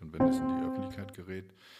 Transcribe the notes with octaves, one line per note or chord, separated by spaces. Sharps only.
C4